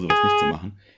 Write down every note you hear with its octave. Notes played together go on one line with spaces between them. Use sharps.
G#4